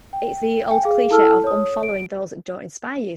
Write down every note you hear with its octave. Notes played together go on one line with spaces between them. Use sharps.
G5
G5 G#5
G#4 F5
E4 A4 A5 E6 F6
C#5 D#6
D7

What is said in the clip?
it's the old cliche of unfollowing those that don't inspire you.